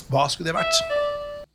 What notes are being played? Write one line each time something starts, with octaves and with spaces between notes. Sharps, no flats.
E5
D5